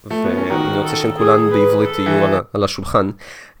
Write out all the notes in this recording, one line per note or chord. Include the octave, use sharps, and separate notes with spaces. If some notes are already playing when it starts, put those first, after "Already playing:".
A3
B3
C#4
D#3 D#4 F#4
A4
G#4
B4
A4
E3